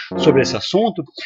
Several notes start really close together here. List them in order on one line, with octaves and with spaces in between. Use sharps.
F#2 F3 C3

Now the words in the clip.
sobre esse assunto.